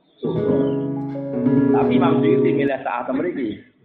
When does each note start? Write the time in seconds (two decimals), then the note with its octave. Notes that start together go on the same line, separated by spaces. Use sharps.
0.24 E3 F#4
0.36 G#3
0.43 B4
0.49 C#3
0.60 E5
0.79 B4
0.96 G#5
1.15 C#5
1.33 B2 A4
1.46 C#3
1.51 A4
1.57 C#3
1.69 G#4
1.81 B2
1.88 B4
1.94 C#3
2.05 G#4
2.24 G#4
2.42 E4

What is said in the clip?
suhur. Tapi Imam Suyuti milih saat memiliki